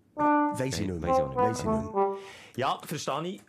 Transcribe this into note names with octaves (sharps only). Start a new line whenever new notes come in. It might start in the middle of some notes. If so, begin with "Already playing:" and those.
D4
C4
B3
A3
G3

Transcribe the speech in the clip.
Weiss ich nicht mehr. Weiss ich auch nicht. Weiss ich nicht mehr. Ja, verstehe ich.